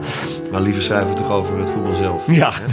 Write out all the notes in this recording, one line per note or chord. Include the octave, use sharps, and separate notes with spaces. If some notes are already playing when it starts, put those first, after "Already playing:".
Already playing: D2 F#4
E3
E3 F#4
A3
G4
C#3
A3 G#4
G4
F#4
E3
G#4
G4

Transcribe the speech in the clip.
Ja. Maar liever schrijven we toch over het voetbal zelf. Ja,